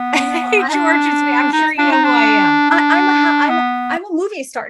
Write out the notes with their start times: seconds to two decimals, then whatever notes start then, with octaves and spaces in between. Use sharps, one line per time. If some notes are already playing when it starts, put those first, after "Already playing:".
Already playing: B3
0.68 D#4
0.73 D4
1.53 D#4
1.79 D4
1.92 D#4
2.05 D4
2.71 D4
3.49 B3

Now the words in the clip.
Hey, I'm- George, it's me. I'm sure you know who I am. I, I'm a I'm a, I'm a movie star.